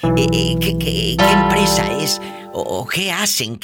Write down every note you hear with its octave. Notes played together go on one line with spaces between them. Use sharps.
B1 E3
G3 F4 A4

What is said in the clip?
Eh, eh, ¿qué, qué, qué empresa es? ¿O, o qué hacen?